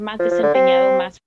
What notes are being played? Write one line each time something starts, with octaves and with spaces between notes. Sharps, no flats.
F3
F3
D3
C4